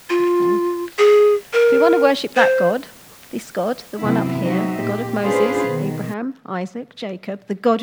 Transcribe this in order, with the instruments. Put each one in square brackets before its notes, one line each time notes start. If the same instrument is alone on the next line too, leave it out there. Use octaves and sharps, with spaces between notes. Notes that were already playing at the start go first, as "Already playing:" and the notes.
[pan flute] F4
G#4
A#4
C5
[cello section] F#2 C3 E3 B3 C4 E4
F#3 G#3 C4 D#4 F#4 E5
A#2 G#3 G4
C#4 D4 F4 G#4 B4 C5
B2 D#3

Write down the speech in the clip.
Okay? If we want to worship that God, this God, the one up here, the God of Moses, Abraham, Isaac, Jacob, the God